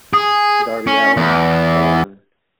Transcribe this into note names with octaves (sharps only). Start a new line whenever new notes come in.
G#4
C#4
E2